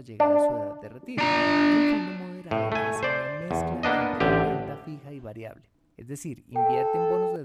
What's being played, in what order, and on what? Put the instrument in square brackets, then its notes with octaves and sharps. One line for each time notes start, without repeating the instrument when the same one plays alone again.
[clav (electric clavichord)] D4
[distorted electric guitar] D4 A#5
[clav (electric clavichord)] A2
A3 G#5
C5 D5
E2
A#3 B3 D4 D#5
A1 D3 G4
[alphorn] A4 [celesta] G5